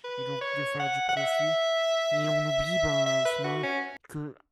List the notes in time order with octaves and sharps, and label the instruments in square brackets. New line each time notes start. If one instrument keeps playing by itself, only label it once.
[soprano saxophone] B4
C#5
F#5
F#5
E5
E5
B4
F#4
C#4